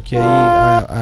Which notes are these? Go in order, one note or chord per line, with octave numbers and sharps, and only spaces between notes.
G2 D3 A#3 F4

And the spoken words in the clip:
que aí a,